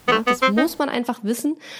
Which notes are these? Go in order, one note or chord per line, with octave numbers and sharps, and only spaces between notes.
B3
A3
B3
C4
D#4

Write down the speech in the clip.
Ja, das muss man einfach wissen.